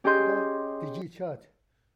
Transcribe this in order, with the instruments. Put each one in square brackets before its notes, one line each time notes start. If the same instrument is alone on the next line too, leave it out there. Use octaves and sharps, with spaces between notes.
[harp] C#4 G4 G#4 D#5 C6 G6